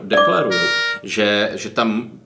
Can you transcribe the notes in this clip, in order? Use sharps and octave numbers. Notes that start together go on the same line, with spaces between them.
D5 D6
A#4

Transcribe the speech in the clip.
deklarují, že, že tam